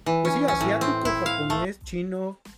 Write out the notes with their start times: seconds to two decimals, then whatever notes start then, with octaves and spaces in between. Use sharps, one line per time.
0.06 E3
0.25 C#4
0.48 C#4
0.61 A2
0.81 C4
1.05 E4
1.26 F5
1.50 A3